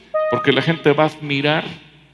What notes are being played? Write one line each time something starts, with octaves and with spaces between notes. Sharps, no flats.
D#5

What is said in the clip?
porque la gente va a admirar